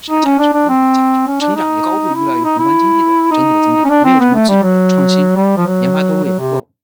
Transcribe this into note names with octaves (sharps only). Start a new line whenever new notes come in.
D#4
C#4
D4
D4
C4
C#4
D4
D#4
E4
D#4
E4
D#4
C#4
D4
C4
B3
A3
G3
F#3
G3
F3
F#3
F#3
C3